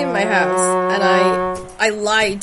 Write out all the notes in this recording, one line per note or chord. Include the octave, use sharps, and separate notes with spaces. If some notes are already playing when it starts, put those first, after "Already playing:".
Already playing: F3
F#3
F#3